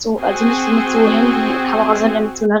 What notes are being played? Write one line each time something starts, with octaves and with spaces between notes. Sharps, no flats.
C4 F#4 G#4